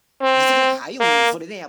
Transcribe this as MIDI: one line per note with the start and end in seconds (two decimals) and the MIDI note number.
0.22 0.72 60
1.00 1.28 58